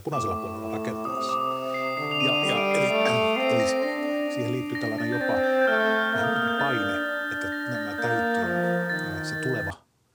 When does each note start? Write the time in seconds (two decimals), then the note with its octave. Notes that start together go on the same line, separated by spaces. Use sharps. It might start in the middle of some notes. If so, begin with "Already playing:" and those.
0.13 A2 D6
1.05 C3 D#6
1.29 D6
1.51 D#6
1.74 C7
1.97 D3 C7
2.11 F7
2.20 D#7
2.43 G3 D#7
2.57 D7
2.71 C7
2.83 D7
2.90 A3
3.36 C4 C7
3.60 A#6
3.82 D4 A#6
4.29 D4
4.75 A#6
4.98 A6
5.12 G6
5.20 C4 A6
5.44 G6
5.61 G6
5.67 A3 F6
6.14 A#3
6.24 D#6
6.36 F6
6.48 G6
6.59 D4 A6
7.05 D4
7.52 A#6
7.75 A6
7.98 A#3 G6
8.44 F3
8.90 D#3 A6
9.36 D#3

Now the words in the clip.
punaisella puolella rakentamassa. Ja, ja eli, eli siihen liittyy tällainen jopa vähän niin kuin paine, että nämä täytyy, se tuleva